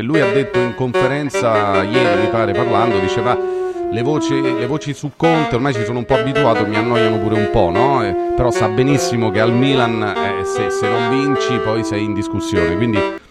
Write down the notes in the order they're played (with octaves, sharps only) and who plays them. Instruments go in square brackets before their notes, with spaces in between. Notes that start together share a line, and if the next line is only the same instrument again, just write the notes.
[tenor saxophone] G#3
G3
G#3
F#3
F#3
[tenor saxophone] G3 [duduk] D4
[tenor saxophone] G#3
[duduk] D4
[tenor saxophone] G3 [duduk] D#4
[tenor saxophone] F#3
F3
[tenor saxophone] F#3 [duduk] F4
[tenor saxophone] G#3
G3
F#3
[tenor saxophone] G3 [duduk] F#4
[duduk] F4
E4
[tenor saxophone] G3
G#3
B3
A#3
G#3
G#3
[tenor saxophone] A3 [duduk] C#4
[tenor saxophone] A3
[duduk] D#4
[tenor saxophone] B3
[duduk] E4
[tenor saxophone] A#3
[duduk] F#4
[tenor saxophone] A3 [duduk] F4
[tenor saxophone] G#3
G3
[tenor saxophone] F#3 [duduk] F#4
[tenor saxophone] E3
F3
B3
F#3
G3
G#3
A3
A#3
[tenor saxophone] A#3 [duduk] G4
[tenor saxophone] B3
B3
A#3
A3
[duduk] E4
[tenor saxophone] G#3
G3